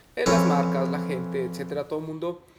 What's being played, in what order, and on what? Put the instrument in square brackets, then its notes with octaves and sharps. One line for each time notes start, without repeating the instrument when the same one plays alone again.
[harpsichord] F2 E3 C#4